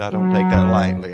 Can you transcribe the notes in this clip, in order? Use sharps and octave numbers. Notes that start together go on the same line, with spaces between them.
F#3
F#2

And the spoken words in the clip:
I don't take that lightly.